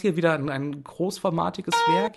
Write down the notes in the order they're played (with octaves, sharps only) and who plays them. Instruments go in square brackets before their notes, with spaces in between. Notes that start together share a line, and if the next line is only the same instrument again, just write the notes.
[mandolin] A#4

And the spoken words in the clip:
hier wieder ein, ein großformatiges Werk.